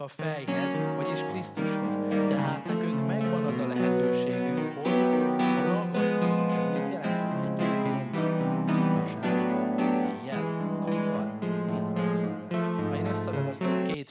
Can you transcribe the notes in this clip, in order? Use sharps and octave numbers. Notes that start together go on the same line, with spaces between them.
D#3
F#3 A#3 C#4
D#3
F#3 A#3 C#4
G#2
D#3 G3 A#3
G#2
D#3 G3 A#3
C#3
F3 A3
C#3
F3 A3
B2
F#3 B3
B2
F#3 B3
D#3
F#3 B3 E4 G4
D#3
F#3 B3 E4 G4
F3
G#3 B3
F3
G#3 B3
C#3
F3 G#3 C4 E4
C#3
F3 G#3 C4 E4
C3
E3 G3 B3 D#4
C3
E3 G3 B3 D#4
A2
F#3 B3 D4 G4
A2
F#3 B3 D4 G4
G2
E3 G#3
G2
E3 G#3
A2
F3 G#3
A2
F3 G#3
G#2
F3 A3
G#2
F3 A3
C#3
F#3 A3 C4